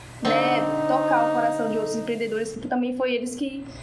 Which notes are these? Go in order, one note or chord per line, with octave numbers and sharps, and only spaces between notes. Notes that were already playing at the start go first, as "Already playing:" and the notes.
D3 C4 D#4